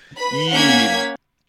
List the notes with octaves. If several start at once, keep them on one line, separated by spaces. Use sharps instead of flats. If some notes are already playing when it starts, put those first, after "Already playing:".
B4 B5
A#3 C#4 F5 F#5 G#6 B6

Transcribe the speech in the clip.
E.